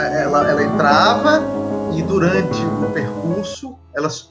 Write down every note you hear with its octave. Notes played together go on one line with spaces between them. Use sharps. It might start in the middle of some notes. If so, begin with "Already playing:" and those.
Already playing: D2 F#5
D3
F5
F#3
A1 D5
A2
G#3
G#2 C#5
G#3
C#5
C#4
G#1
G#2
G#3
F1
F2
D3
B1 B4
A2
G#3
G#2 B4
G#3
D4
C#5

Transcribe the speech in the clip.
Ela, ela entrava e durante o percurso ela